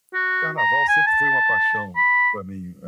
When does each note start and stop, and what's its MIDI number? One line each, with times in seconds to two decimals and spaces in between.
0.14 0.50 66
0.58 0.86 82
0.88 1.04 80
1.07 1.82 81
1.96 2.31 83